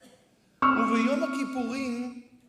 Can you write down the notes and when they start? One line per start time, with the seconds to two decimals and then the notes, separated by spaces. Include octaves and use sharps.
0.62 C4 C#6 E6 F6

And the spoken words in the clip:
וביום הכיפורים